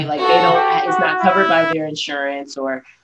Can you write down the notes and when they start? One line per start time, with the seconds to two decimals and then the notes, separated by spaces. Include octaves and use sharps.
0.20 F#4 A4
0.54 G4
0.87 F#4
1.20 E4